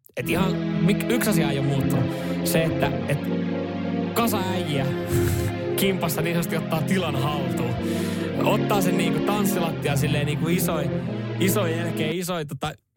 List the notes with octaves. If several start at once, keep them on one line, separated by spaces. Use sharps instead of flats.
E2 E3 G#3 E4
F2 C#3 F3 C4 E4
G2 F3 A#3 C#4
G#2 F3 C4 F4
C3 F3 G#3
G2 F3 A#3 E4
C#3 G3 A#3 C#4 F4
E2 C3 F3
A#2 G#3 E4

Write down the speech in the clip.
että ihan, yksi asia ei ole muuttunut. Se, että, että kasa äijä kimpassa niin sanotusti ottaa tilan haltuun. Ottaa sen niinku tanssilattia silleen niinku isoi, isoi elkeä, isoi tota,